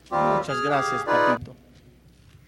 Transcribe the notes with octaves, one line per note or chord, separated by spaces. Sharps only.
D#2 G3 C4 F4 G4
G#4 F6
G4 G#4 F5
D#4 F4 G#4 B4 D5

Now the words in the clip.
Muchas gracias, papito.